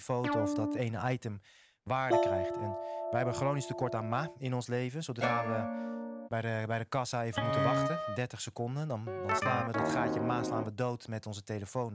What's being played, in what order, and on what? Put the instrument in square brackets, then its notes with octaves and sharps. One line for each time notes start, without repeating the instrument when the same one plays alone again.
[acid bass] D4
[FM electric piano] F4 D5 E5 A5
[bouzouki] A#3 D4 C#5 F5
[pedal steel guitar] C#3 C#4 [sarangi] D#5
[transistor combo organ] F#4 C#5
[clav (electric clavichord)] A3 A4
[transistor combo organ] G#2 D#6 [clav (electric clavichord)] C4 D5
[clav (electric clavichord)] D#2 C#4 [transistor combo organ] D#4 E4
[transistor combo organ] C4 D#4 F#4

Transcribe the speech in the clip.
foto of dat ene item waarde krijgt. En wij hebben chronisch tekort aan ma in ons leven. Zodra we bij de, bij de kassa even moeten wachten, 30 seconden, dan, dan slaan we dat gaatje ma slaan we dood met onze telefoon.